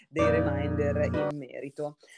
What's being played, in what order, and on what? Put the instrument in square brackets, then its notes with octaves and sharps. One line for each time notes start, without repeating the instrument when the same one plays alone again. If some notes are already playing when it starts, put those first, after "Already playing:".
[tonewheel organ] F2 A#2 [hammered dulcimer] C#3 A#3 [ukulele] D#4 D5
[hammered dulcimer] D#5
[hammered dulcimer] F#3 G3 [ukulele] B4 D#5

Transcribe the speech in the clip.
dei reminder in merito.